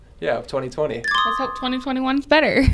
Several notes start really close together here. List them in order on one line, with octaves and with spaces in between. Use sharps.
A6 G#6 D6 C6 D#6